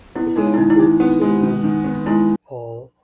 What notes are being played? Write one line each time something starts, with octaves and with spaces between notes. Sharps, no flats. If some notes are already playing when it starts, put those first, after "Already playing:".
B3 E4
G#3 D#4
E4
D#3 D#4
E4
D#3 D#4
B3
G#3
D#3
D#3
B3
G#3 E4